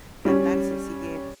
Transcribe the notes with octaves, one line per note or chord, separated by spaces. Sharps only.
G3 C#4